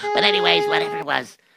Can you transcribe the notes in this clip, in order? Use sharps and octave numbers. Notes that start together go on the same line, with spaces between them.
G#4